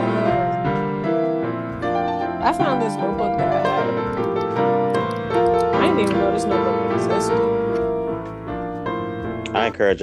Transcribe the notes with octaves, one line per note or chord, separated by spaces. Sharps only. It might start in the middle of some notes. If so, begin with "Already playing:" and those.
Already playing: A#2 G3 C4 E4 G5
E5
C3 F3 C4 F4 F5
D3 G3 A#3
E3 A#3 E4 E5
A#2 F3 C4 E4
F3 A#3 D4 F4 D5
G5
A5
F3 C4 E4 G5
F5
D3 G3 D4 F4 G5
G5
A5
E3 G3 A#3 G5
F5
D3 G3 D4 F4 E5
D5
C5
A#2 G3 C4 A#4
A4
A2 F3 A#3 G4
A4
C3 G3 A#3 D4 F4 A#4
A2 E3 A#3 C5
A4
F3 A#3 F4 A#4
A4
A2 E3 G3 C4 G4
E3 A#3 F4
A2 G3 A#3 F4 A4
A#2 F3 A3 E4 G4
A4
A2 G3 A#3 A#4
F3 A#3 E4
A2 E3 A3
F3 A#3 D4 F4
A2 F3 A#3 C5
A#2 A3 E4
A4